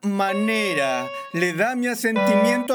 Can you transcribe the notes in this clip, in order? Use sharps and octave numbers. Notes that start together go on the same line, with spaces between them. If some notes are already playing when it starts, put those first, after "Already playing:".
C#5
G3 B4